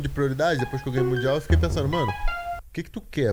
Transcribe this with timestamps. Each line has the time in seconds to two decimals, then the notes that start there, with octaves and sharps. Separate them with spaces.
0.59 G#5
0.97 F#4
1.16 G6
1.50 E2
1.70 G1
1.93 B5
2.08 G#5
2.28 F5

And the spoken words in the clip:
de prioridade. Depois que eu ganhei o Mundial, eu fiquei pensando, mano, o que que tu quer,